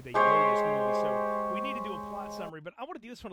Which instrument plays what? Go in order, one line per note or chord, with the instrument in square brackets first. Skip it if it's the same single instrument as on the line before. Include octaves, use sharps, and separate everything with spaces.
[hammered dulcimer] G#3 G4 C5 C#5